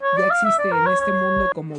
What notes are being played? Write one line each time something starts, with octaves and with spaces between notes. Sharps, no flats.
C#5
D5
F5
E5
D5
A#4
C#5
C#5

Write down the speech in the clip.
ya existe en este mundo como